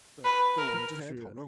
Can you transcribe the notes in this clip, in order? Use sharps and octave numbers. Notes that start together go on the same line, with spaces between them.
B4
A#4